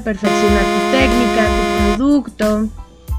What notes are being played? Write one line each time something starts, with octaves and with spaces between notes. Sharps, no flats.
G#3 F4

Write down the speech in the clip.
perfeccionar tu técnica, tu producto,